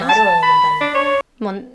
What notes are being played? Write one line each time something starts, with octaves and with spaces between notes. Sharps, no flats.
A5
B5
D4
C#5